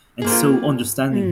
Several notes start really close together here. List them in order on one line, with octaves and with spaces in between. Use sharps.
G#4 A#3 C5 A#4 F4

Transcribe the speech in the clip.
And so understanding mm.